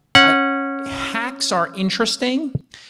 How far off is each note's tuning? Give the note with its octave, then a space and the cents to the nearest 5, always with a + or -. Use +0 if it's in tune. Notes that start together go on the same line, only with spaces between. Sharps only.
C#4 -15 F#5 -10